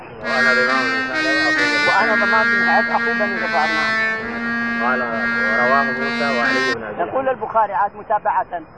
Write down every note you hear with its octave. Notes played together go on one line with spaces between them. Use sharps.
A#3
C4
D#4
D4
A#3
A#3
A3
A#3
A#3
A#3
C4